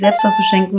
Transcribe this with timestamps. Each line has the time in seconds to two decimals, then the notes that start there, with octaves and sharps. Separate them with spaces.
0.04 G#5
0.11 F5
0.19 A5